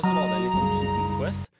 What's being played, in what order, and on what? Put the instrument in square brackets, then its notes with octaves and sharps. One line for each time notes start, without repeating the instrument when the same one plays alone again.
[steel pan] F#3 [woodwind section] F#4 D#5 [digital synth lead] A#5
[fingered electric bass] F#1 G3 [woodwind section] C2 C#3